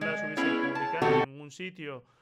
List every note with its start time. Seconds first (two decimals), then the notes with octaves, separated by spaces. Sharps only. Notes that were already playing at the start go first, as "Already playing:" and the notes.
0.01 G#3
0.37 B3 C#4 E4 G#4 C#5
0.75 A5
1.02 B2 D#3 C4 F#4 G4 A4